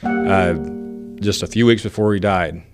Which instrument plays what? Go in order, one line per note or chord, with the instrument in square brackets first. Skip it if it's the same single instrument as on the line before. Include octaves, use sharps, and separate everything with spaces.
[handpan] G3 A#3 F#5